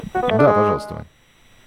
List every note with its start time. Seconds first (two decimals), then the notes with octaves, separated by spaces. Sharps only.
0.14 F#4
0.23 B3
0.31 A3
0.39 D4
0.47 G#3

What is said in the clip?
Да, пожалуйста, Вань.